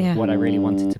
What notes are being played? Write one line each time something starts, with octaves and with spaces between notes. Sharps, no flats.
A2
G2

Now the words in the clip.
Yeah. what I really wanted to